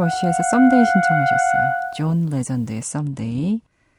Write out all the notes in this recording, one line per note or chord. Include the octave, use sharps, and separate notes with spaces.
F5 F#5